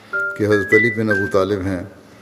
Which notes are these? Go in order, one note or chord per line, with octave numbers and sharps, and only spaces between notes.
G4 D5 F6
G#6
B6
G6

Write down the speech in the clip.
کہ حضرت علی بن ابو طالب ہیں۔